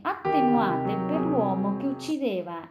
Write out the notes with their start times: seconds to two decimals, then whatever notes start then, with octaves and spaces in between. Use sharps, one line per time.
0.25 D#3 G4
0.54 C3
0.85 F#3
1.13 C3 G#4